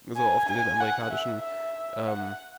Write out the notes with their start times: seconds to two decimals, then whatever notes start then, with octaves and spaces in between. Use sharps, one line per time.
0.17 G#5
0.49 G#5
0.80 F#5
1.13 E5
1.44 E5
2.07 F#5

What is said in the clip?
so oft in den amerikanischen ähm,